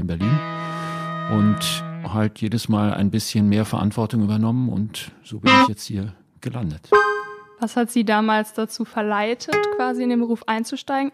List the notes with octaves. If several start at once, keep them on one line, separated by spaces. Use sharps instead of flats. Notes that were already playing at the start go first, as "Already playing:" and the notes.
E3 D#5
C4 B5 D#6
G#4 C6 D#6 G6
G#4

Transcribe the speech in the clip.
in Berlin und halt jedes Mal ein bisschen mehr Verantwortung übernommen und so bin ich jetzt hier gelandet. Was hat Sie damals dazu verleitet, quasi in den Beruf einzusteigen?